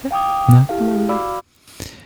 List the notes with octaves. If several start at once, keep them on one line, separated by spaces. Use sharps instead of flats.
F5 G5 D6 D#6
E4 G4 A4 F5
F#4 D5 F5 B5 D6 E6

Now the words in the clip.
ikke. Nei. Men eh,